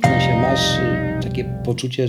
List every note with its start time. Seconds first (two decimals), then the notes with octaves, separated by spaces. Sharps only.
0.04 F1 B1 G3 D#4 F5